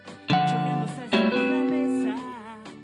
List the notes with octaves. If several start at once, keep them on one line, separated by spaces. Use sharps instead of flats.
D3 F3 F#5
G3 A3 A#3 E4 F#4 C#5
C4 F#4 B4